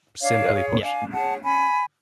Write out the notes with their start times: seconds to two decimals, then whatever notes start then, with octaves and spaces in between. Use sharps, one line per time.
0.22 D4 C#5 F5
0.52 G#4 C#5
0.83 D4 F5 G#5
1.13 G#4 C#5 F#5 A5
1.43 C#4 G#5 B5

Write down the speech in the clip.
Simply Yeah. put. yeah